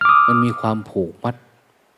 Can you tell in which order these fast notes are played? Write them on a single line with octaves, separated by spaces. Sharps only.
F6 D6 D#6